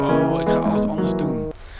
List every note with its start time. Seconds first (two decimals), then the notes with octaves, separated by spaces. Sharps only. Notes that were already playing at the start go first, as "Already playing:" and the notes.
Already playing: C#3
0.08 E3 A#3 C#4
0.28 E3
0.46 E3 G#3 B3
0.65 G#2
0.72 G#3 B3
0.85 G#2
0.97 F#3 A#3
1.04 E3
1.23 D#3